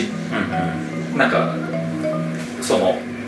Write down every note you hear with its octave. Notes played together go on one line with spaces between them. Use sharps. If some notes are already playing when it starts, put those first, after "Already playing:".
Already playing: G#3
E3
C#4
E3 F#5
D#4
E3
B3
E3
D#4
E3 E5
D#4
D#5
E3